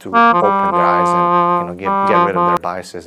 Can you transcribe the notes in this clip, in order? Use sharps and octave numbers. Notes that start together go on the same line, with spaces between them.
A#3
F3
G3
F3
G3
F3
F3